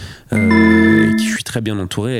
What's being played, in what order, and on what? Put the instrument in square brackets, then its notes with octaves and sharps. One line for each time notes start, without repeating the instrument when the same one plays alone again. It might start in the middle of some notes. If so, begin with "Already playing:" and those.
[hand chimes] A3 C7
[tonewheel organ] E4 A6